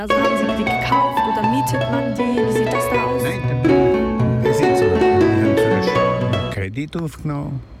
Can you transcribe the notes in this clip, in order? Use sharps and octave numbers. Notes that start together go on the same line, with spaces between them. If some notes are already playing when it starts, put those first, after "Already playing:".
C#5
C#4
C#5
E5
A3
E5
B2 F#5
C#4 B5
A3 A5
B2 A5
B2
C#5
E5
C#4
B3 B4
A4
B2
A4
B3 E5
C#5
B2 B4
B3
B2
E4
C#4 F#4
A3
B2
C#2 A4
F#4
C#4
A4
A3
F#4
B2 E4
C#4
A4
F#3
B4
B2 C#5
B2
E5